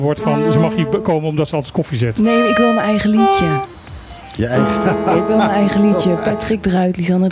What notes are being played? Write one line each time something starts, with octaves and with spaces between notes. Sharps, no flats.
A3
D#5
G4 G5
E2 G#3 A3 F4 G#4